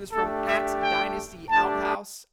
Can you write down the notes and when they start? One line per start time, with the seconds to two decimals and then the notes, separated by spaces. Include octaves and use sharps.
0.12 A3 D4 G4 A4
0.47 E5
0.81 G5
1.50 A3 D4 G4 A5